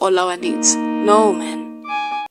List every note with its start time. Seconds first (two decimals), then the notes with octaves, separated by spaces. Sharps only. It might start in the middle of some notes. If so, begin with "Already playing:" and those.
0.39 A#3 D#4
1.85 G#5 D6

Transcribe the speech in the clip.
all our needs. No man.